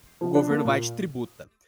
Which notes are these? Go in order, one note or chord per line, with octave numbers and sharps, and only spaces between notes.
F3
D4
A#3
A#2